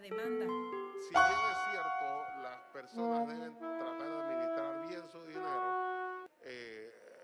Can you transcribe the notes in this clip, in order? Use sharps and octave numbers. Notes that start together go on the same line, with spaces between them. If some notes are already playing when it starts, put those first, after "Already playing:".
A4
B3
C6
G4
F5 F#5 C#6 F#6
A#3
E4
F#4